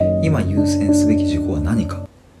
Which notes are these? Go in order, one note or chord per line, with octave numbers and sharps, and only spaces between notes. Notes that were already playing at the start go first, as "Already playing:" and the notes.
Already playing: F#1 F#2 D#3 D#5
F#2
D4
D4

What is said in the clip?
今優先すべき事項は何か